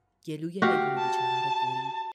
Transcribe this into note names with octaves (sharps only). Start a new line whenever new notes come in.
F#4 G4 F5
A5